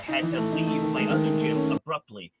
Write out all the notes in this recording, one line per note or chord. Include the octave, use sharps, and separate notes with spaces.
D#4
E3
A3
D#4
A3
D#3
G#3
D#3
D#3
A3
C#4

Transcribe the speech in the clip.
had to leave my other gym abruptly.